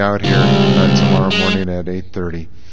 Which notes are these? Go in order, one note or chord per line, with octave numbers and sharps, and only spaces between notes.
C#2 C3 G3 G#3 F4
G#3